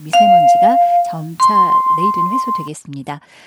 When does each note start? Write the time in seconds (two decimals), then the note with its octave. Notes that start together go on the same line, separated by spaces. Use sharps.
0.13 F5
1.40 C6